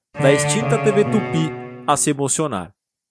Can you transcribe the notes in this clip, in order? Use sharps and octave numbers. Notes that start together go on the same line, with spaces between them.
D3
C#3
B2